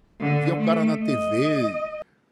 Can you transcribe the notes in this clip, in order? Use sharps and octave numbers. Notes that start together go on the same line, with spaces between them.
D3
A3
D#5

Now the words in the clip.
via o cara na TV,